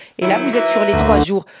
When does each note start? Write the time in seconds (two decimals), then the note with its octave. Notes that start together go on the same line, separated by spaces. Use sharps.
0.22 D#3 F#3 E4
0.53 A#3 B4 E5
0.93 D2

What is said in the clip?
Et là, vous êtes sur les trois jours.